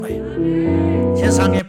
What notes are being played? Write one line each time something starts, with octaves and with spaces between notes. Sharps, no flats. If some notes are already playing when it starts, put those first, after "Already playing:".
Already playing: A3
C2
E3
F#2
B3
F#2